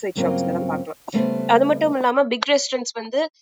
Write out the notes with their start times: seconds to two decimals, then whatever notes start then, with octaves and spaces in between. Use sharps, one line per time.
0.16 G2 C#3 F#3 A#3 C4 F4
1.13 C#3 G3 A3 B3 B4 C5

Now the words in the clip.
சைட் ஷாப்ஸ்ல தான் பார்க்கலாம் அது மட்டும் இல்லாம பிக் ரெஸ்டாரண்ட்ஸ் வந்து